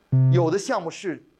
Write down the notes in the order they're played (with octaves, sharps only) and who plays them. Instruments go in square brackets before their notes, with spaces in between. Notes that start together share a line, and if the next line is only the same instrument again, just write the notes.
[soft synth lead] C3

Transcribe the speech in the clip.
有的项目是